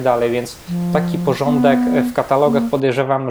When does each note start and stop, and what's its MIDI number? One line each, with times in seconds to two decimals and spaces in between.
0.68 1.31 53
1.46 2.07 59
2.46 2.65 58